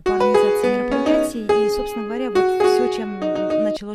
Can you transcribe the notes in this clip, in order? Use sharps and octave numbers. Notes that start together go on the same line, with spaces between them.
F#4
B4
G#4
B3
C#4
D#4
G#4
F#4
G#4
F#4
D#4
D#4
D#4